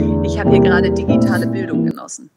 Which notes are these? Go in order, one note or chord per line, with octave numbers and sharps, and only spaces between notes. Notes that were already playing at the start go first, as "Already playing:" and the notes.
Already playing: E2 D3 A3
E2 C3 G3 A#3
A#2 A3 C4 E4
E3 A#3 E4